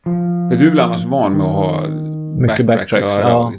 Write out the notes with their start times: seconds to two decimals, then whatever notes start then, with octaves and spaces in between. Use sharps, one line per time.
0.06 F3
1.33 D#3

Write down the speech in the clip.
Men du är väl annars van med att ha Mycket backtracks, örat, ja.